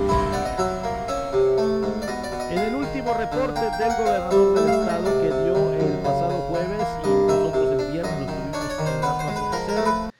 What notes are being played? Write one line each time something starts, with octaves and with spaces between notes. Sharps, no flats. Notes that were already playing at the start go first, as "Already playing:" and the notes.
Already playing: G2
E4
B3 D5
D#5
F#3 E5
A#3
C#4 E5
C3
A3
G#2
D5
B2 D#5
D5
B2
D#5
G#3 F5
D#3
A#3
D3
A#3 G5
G5
A#3
F#5
C4 F5
G3 E5
A3 E5
F5
E5
G#2
D#5
C3 D5
C3
D#3
F#2
C#3
C#3
E3
A#3
G2 D#5
D#3 E5
C3
D4
F#2 D#5
D#3
D4 C#5
D5
C#5
D#3
C5
B3 B4
C5
G#3
B4
F3 A#4
A#4
A3
B4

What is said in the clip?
En el último reporte del gobernador del estado que dio el pasado jueves y nosotros el viernes lo estuvimos eh, dando a conocer,